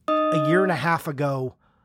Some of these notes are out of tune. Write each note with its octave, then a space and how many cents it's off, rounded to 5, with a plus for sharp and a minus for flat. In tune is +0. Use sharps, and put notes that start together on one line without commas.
D#4 -35 D#5 +0 D#6 +0